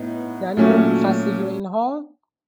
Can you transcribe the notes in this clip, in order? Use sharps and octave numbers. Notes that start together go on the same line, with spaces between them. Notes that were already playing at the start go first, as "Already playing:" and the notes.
Already playing: A2 B3 D#4
A#2 F#3 A3 C#4